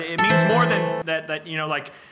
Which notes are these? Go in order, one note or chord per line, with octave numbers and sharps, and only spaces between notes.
A4
E3 C5
E3
A3